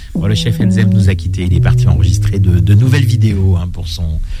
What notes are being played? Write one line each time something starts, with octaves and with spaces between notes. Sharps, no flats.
E3
F#3
E2
F#2
B2
G#2
G#2
F#2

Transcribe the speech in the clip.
Bon, le chef Enzem nous a quittés. Il est parti enregistrer de, de nouvelles vidéos hein, pour, son,